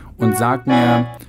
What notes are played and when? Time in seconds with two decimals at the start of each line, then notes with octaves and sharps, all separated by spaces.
0.20 F#4
0.69 E3 B3 C#4 D5 G#5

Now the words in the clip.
und sag mir,